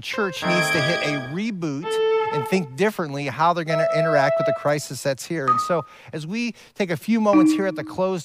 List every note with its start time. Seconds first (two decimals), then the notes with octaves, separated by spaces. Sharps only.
0.14 C5
0.42 D#3 A3 C4 D#5 G#6 D7
0.74 A2 G4
1.84 A4
3.70 E5
5.48 D#6
7.33 D#4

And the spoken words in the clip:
church needs to hit a reboot and think differently how they're going to interact with the crisis that's here. And so, as we take a few moments here at the close